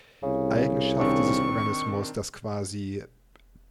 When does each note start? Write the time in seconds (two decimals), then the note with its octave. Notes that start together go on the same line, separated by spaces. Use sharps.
0.23 C2 C#3
1.00 D#3 C4 D4 C#6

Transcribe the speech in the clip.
Eigenschaft dieses Organismus, dass quasi